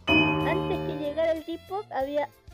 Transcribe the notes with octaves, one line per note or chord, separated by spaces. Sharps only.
D#2 D#7 F#7